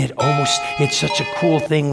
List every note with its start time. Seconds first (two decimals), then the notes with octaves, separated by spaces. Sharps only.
0.20 G#4 F5 A5 E6
1.10 D5 A#5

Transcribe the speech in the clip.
it almost, it's such a cool thing